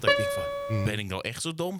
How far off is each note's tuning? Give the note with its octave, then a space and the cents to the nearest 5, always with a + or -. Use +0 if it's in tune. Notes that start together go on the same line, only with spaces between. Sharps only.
C#5 +35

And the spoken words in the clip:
Dat ik denk van, ben ik nou echt zo dom?